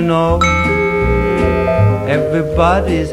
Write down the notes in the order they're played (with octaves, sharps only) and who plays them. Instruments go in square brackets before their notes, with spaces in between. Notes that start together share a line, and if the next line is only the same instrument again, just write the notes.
[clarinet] F3 [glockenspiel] E6 C#7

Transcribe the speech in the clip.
know? Everybody's